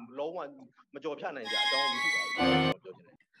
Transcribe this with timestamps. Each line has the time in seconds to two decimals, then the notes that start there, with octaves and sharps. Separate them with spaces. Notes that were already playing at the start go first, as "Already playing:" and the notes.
1.47 G#5 C6 G#6 A#6
1.93 C#6 B6
2.36 E2 D#3 F3 C4 D5 F#5